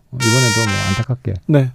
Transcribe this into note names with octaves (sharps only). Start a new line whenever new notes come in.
A#4
C4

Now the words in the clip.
어, 이번에도 뭐 안타깝게 네.